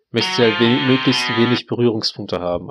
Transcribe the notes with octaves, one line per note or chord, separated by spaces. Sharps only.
F#3
F3
D3
C3
B2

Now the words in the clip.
möchtest du ja wenig, möglichst wenig Berührungspunkte haben.